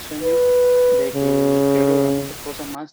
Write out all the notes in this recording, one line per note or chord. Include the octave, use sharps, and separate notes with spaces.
B4
C#3